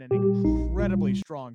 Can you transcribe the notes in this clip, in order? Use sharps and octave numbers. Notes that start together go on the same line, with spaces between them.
A#2 G3 G4
A#1 D#4
A#2 G3 F4